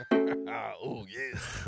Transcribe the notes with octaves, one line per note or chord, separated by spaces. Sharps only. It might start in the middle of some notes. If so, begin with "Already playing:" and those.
Already playing: G6
A3 C#4 F#4 A4